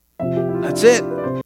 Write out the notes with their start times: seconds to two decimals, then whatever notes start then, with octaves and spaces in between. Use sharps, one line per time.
0.19 F2 C3 F3 E5
0.37 G4
0.49 E4
0.54 F4
0.64 D4
0.72 E4
0.84 F4
0.97 G4
1.11 B4
1.18 D5
1.24 C3 C5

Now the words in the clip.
That's it.